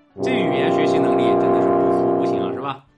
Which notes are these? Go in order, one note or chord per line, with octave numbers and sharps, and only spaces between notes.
F#2 B2 F4 G4